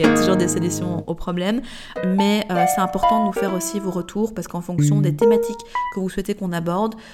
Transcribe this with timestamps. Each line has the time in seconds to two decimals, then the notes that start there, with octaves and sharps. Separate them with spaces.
0.04 G#2 D#3 G#3 A#3 D#4
1.96 B4 C5 D#5
2.18 A5
2.55 D5 F5 F#5
3.02 F4 D#5 F5 B5
3.36 G4 A#4 C#5
3.48 E4
4.78 D3
5.21 A#4
5.75 B5